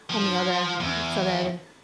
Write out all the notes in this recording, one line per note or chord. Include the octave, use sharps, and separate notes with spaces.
F3
E2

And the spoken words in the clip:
Og mye av det fra det